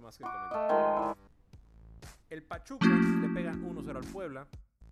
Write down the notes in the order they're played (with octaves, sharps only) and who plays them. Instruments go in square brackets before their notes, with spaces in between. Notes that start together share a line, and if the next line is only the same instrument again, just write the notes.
[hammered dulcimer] F#4 D6
A3 D#5
D#3 F3 G#3 G5
E4 D5
[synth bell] F3 A3 A#3 C#4 E4 F#4